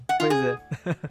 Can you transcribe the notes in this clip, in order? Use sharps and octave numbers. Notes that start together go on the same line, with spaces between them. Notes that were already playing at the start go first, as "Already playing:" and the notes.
F#5
F4
G#4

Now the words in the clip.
Pois é.